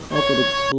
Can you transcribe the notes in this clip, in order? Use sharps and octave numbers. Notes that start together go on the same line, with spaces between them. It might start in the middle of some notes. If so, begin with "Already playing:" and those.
C#5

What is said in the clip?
gehad dat ik het gevoel